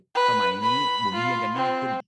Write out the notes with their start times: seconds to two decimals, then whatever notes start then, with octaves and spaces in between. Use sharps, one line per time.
0.15 B4
0.62 B5
1.15 F4
1.55 C4